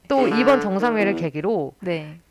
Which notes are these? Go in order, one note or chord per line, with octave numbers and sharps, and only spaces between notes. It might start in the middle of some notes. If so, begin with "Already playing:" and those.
C#3
D3
D#3
E2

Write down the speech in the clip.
또 이번 정상회의를 계기로 네.